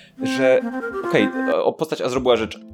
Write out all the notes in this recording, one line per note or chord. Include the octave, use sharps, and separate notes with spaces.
C4
A#3
C4
A#4
G4
F4
C4
C4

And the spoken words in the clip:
że okej, o postać A zrobiła rzecz